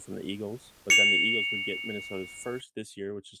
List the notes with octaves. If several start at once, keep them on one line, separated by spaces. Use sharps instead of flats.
C#7 F7